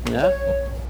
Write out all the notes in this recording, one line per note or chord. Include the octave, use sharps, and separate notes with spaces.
C#5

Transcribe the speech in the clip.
né?